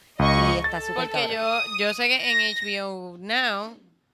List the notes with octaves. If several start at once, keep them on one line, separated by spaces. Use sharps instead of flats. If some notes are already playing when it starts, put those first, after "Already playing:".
C#2 D#5 C#6
A4 A6
D#6
A#6